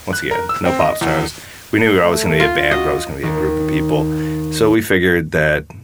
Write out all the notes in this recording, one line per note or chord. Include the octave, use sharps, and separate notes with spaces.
F#6
A#4
E6
C4
D#5
E2
A3
F4
F#4 D#5
D#2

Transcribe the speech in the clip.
Once again, no pop stars. We knew we were always going to be a band, but always going to be a group of people. So we figured that.